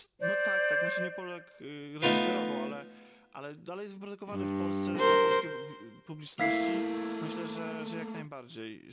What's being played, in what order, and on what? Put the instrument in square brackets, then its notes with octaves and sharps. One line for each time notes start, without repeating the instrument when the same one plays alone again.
[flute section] C5 D5 G6
[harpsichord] A3 B3 D#4 F4 B4
[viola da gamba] G2
A#4 C5
[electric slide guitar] A3 A#3 [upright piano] E4 [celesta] F5 B6 C7